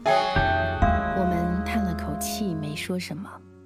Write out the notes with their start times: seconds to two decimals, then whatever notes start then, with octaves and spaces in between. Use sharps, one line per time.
0.06 F#3 G#4 E5 G5
0.36 F2 D#4 G4 A4
0.82 D#2 G#3 A3 E4 F5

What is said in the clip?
我们叹了口气，没说什么。